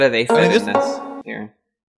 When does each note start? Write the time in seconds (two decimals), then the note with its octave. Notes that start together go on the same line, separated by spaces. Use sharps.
0.30 A#3
0.75 C#4